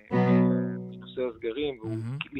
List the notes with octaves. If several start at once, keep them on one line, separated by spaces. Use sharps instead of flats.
B2 F#3 B3